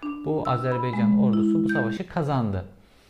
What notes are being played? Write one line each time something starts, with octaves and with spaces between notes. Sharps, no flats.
D4
E6
B5
G#3
E4
G6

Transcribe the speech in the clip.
bu Azerbaycan ordusu bu savaşı kazandı.